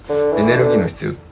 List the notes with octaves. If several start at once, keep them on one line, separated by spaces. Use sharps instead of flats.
D3
E3
D3